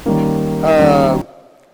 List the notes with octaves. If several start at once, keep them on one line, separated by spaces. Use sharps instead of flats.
D#3 G3 A#3 C#4
D#3 G3 A#3 C#4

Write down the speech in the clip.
uh,